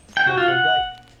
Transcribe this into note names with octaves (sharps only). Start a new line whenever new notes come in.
G5
F#4
F4
F#5